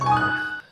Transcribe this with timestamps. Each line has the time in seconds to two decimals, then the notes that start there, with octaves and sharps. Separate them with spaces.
0.01 C#6
0.06 G#5
0.11 D#6
0.17 F#6